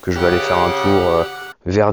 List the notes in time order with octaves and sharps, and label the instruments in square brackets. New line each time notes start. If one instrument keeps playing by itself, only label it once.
[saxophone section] C#3 [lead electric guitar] G4 [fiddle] F#5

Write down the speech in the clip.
que je vais aller faire un tour vers